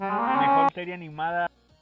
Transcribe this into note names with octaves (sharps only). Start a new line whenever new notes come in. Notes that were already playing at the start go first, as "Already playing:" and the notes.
G3
G#3
A#3
C4
C#4